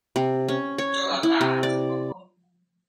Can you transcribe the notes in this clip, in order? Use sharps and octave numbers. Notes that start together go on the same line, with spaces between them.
C3
C#4
C#5
E4
C3
D5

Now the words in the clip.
cho là tà chứ con không